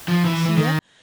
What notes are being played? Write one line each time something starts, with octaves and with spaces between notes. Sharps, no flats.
F3
E3
E3
D#3